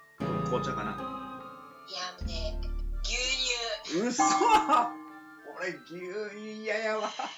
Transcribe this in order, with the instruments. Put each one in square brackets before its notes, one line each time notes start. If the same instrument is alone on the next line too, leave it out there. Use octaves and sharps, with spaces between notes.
[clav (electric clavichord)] A1 C#3 E3 [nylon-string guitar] G3 A#3 C#4 [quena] D#6
[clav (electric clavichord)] C4 G#5 [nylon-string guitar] C#4
[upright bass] D1 F4
[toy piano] D#4 G5 C6 D6